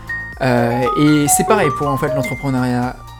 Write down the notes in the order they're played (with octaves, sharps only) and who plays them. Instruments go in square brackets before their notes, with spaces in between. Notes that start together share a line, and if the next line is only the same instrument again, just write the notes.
[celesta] A#6
E5
C#5
G#5
D#6
F6
F#5
G4
D6
C6
D#5
C7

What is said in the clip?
Euh, et c'est pareil pour en fait l'entrepreneuriat